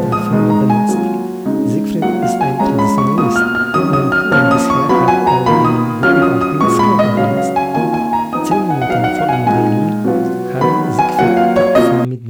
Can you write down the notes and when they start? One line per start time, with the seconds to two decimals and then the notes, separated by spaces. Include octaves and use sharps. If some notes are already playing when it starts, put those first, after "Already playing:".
Already playing: A#2 F3 G#3 B3
0.12 D#6
0.31 D#3 G#3 D#4
0.50 A#5
0.70 G#5
0.89 F#3 A#3 F4
1.45 C#3 G#3 D#4
2.02 F#3 A#3 F4 F#5
2.22 F5
2.41 G#5
2.59 F3 G#3 C#4 A#5
2.79 B5
2.98 C#6
3.18 B2 A#3 F4 D#6
3.36 F6
3.55 F6
3.74 D#3 F#3 C#4 D#6
3.93 D#6
4.12 F6
4.31 F3 A#3 C#4 F4 F6
4.51 D#6
4.70 C#6
4.89 F#3 B3 F4 B5
5.08 G#5
5.27 A#5
5.46 D#3 A#3 F4 B5
5.65 D#6
6.03 F#3 C#4 F4 F6
6.22 D#6
6.41 D#6
6.61 A#2 G#3 B3 C#6
6.79 B5
6.99 D#5
7.17 C#3 F#3 C#4 F5
7.37 F5
7.56 G#5
7.75 D#3 A#3 F4 G#5
7.94 G#5
8.13 A#5
8.33 F3 B3 D#4 D#6
8.51 G#5
8.70 F#5
8.82 F#5
8.89 F#3 B3 D#4 F5
9.04 F#5
9.18 F5
9.29 G#5
9.33 F#5
9.46 A#2 G#3 D#4 G#5
10.04 B2 F#3 B3 F4
10.61 D#3 F#3 B3 B5
10.99 G#5
11.18 F#3 A#3 F4 F#5
11.37 F5
11.56 C#5
11.75 B2 A#3 F4 D#5